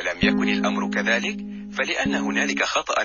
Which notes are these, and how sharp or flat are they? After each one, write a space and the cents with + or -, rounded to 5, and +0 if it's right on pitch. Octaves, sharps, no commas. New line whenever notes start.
G#3 -30 C4 -30
G#3 +0 C#4 +0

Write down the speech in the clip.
لم يكن الأمر كذلك فلأن هنالك خطأ